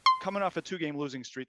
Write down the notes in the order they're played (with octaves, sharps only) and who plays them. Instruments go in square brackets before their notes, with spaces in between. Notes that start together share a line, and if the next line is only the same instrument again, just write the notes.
[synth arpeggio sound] C6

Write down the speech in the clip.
coming off a two game losing streak.